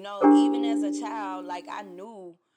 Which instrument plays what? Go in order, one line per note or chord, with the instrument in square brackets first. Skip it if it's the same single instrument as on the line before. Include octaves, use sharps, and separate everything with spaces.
[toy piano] D4 E4 G4 G#4 A#4 C5